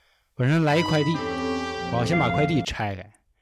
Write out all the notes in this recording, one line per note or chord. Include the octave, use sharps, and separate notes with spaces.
G2 D#4 B5
E2 C4 C#4 G4 A4
A#1 F2
F5